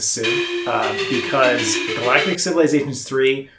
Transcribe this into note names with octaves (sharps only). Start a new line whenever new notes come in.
F4
G4
G4
F4
D4
E4
F4
A4
G4
A4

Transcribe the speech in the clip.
Civ uh, because Galactic Civilizations three.